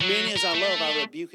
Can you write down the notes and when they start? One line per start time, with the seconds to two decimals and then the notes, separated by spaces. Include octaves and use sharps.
0.01 F#3
0.36 A#4
0.54 A3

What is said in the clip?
many as I love, I rebuke